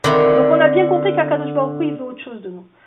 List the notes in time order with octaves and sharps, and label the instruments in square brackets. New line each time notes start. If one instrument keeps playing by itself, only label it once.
[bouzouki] D3 [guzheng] D#3 C4 E4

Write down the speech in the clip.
Donc on a bien compris qu'Akadosh Baruch il veut autre chose de nous.